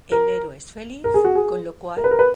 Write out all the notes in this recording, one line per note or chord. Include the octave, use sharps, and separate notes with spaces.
A#4
A#4
G#4
F#4
G#4
A#4
B4
A#4
B4